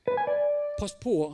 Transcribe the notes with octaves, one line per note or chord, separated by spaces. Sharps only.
B4
G#5
D5